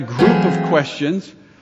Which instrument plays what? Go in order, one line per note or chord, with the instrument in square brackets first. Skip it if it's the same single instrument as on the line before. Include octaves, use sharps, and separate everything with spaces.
[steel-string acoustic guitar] E3 F#3 A3 C4 F4 G#4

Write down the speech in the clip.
group of questions